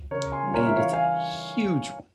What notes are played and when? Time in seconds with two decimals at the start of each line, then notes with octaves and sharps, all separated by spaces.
0.11 C#3 A#4 C#5
0.32 G#5 C6
0.43 G3 C#4 F4
0.54 A#4 C#5
0.66 E5
0.76 E3 C#5 F5
0.93 F5 G#5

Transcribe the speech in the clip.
And it's a huge one.